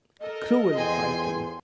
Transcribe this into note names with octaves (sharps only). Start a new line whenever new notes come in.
A4 A#4 D#5
E2 F3 A4 G5 G#5 C6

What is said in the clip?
cruel fighting.